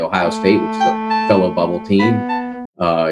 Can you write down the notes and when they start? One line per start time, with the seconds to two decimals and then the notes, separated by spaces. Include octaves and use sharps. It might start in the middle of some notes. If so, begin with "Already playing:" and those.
0.21 A3
0.80 G5
1.10 A5
1.99 B3 B5
2.29 A5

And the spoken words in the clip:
Ohio State, which is a fellow bubble team. Uh,